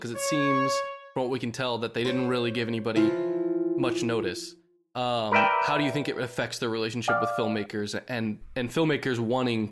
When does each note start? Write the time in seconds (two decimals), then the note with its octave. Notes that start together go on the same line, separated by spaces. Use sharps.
0.15 C#5
2.05 C5 C#5
2.96 E3 F3 F4
5.32 A#4 B4 D5 E5 G5
7.08 D5 F5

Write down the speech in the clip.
Because it seems, from what we can tell, that they didn't really give anybody much notice. Um, how do you think it affects their relationship with filmmakers and and filmmakers wanting